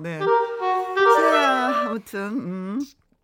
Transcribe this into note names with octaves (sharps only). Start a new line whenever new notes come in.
G4
A#4
F#4
G4
A#4
D5
E5
D5